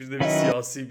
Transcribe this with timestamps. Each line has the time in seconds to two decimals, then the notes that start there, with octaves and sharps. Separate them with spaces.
0.20 D#3 F#3 C#4 E4 B4 D#5 F5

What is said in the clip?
bir de bir siyasi